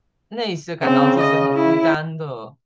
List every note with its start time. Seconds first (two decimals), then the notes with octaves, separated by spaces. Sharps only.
0.82 C#3 C4
1.21 D#5
1.54 E4